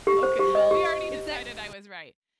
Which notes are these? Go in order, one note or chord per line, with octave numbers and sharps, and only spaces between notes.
G4
C5
G4
D#5
G4